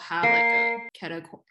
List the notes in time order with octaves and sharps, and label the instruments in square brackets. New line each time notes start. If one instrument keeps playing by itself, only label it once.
[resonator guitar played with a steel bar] A#3 [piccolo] C7